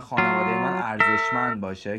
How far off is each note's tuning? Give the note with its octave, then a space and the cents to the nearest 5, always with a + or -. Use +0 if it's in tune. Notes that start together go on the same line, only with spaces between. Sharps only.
F#3 +0 F4 +0
A#4 -45 E5 +0